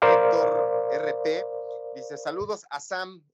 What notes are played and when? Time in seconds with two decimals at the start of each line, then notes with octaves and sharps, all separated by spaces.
0.02 A#4 C5 D5 F5